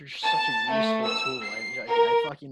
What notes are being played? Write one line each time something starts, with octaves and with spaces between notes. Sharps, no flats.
A5
A3
E6
C7
A#4